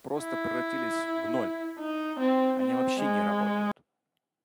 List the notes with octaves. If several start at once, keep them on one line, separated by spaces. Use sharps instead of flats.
E4
D#4
C4
C4
G#3